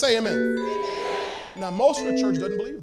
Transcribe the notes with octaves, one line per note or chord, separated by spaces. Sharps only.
A#3 F#4 G4 A4 B4
G4 G#4 C5 B5
C#5 A5
C4 A4 B4 E5
G#4 A#4